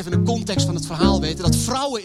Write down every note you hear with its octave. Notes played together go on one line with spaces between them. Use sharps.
G#2 F3 G#3
G#2 D#3 C#4
C#2 C#3 G#3 C#4 F4
G#1 G#2 D#3 A#3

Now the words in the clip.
het even in de context van het verhaal weten. Dat vrouwen